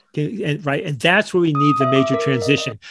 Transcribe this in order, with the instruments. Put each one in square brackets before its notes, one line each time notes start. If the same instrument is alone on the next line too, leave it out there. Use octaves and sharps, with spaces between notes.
[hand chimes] D#6
E5
D6
A#4
D#5
D#5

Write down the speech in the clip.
Mm. and, right, and that's where we need the major transition.